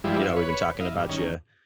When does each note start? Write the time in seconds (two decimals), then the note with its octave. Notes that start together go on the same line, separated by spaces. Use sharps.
0.04 G2 E3 F3 G3 G#3 E4
0.20 F4 E5
0.36 B4 C#5
0.80 E4 D#5 F5
0.94 G2
1.09 D#3 C#4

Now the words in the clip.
you know we've been talking about you,